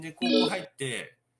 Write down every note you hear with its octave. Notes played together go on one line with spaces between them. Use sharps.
B3 D#4 A4 C#5